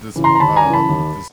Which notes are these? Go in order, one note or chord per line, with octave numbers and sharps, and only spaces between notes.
C#3 E3
A#5 C6
A#5
D#2 A5 B5
G#5 A#5
C#3 E3
A5 B5
D#2